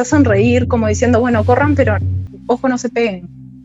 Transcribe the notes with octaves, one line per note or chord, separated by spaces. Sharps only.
F#2
A#2
F#2
F2
F#2
F2
F#2
F#2
G#2
G#2
F#2
F#2
F#2